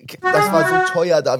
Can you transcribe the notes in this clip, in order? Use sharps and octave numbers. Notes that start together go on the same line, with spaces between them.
F#4
G#4
G3
E4
F#4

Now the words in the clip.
das war so teuer da.